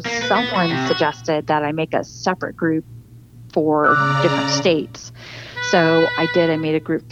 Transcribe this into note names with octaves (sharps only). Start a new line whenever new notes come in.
A#3
B4
B3
F#4
C3
F#4
C#3 D5 A#5 D6 E6 F#6
B4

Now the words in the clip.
someone suggested that I make a separate group for different states. So I did, I made a group